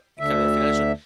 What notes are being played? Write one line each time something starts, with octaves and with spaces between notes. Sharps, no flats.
D2 D3 E5